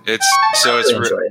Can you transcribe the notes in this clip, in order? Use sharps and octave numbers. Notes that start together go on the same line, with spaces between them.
G5
C#6
A5
D#5
E6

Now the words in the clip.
it's so I it's Re- it.